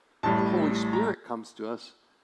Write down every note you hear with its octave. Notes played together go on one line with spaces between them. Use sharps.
A1 A2 G3 A5
A#5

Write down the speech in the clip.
The Holy Spirit comes to us